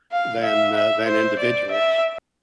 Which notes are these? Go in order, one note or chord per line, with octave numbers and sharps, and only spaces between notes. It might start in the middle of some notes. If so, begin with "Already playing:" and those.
F5
E5
E5
C5
D5
E5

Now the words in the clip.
than uh, than individuals